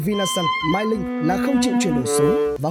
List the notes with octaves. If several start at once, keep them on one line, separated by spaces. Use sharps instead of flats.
C6
B3
D3